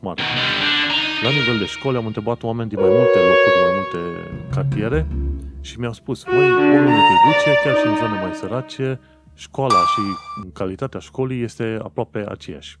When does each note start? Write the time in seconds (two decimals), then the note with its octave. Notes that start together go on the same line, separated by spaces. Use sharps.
0.19 B2 D#3
0.37 D3 G3
0.61 D3
0.90 D#4 A#5
1.25 A#4
2.77 F#4 A#4 B4 C#5
4.32 D#3 G#3
4.50 C#3
4.72 E3
4.92 D2
5.11 C#2 C#4
6.28 F#4
6.60 D3
6.90 A#5
7.27 D5
7.70 D#4
9.70 D6